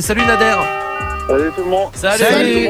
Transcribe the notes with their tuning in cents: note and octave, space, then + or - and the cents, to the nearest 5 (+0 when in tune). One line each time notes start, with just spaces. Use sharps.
G4 +0 D#5 -25